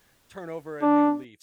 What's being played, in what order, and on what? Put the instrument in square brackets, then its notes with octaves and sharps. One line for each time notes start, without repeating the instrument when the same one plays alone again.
[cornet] D4